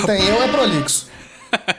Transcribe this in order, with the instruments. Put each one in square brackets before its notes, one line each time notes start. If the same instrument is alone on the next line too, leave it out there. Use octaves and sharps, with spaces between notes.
[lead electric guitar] D4 D#4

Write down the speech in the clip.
Se tem eu, é prolixo.